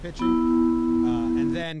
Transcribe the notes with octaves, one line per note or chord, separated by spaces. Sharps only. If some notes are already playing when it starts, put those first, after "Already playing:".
B3 E4